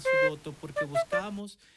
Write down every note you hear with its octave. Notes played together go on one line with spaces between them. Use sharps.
C5
D5
E5
D5